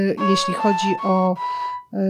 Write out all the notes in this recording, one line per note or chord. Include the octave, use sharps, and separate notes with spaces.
C#5
A5
C#6
B5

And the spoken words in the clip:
jeśli chodzi o